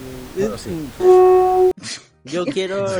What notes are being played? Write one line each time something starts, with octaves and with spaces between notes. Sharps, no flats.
F#4